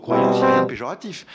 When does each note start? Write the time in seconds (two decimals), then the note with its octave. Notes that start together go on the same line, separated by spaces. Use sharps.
0.09 B2 G3 C4 E4
0.39 C4